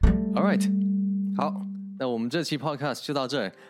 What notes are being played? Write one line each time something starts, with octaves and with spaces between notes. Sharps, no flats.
G3 A3